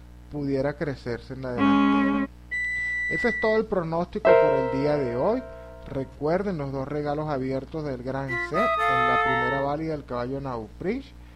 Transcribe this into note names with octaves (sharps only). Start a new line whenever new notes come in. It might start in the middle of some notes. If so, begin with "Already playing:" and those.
G#3 C#4
B6
A#4 C5 E5
F4 B6
E5 D#6
A4 F5
A#5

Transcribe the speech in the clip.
pudiera crecerse en la delantera. Ese es todo el pronóstico por el día de hoy. Recuerden los dos regalos abiertos del Gran C, en la primera válida el caballo Nauprinch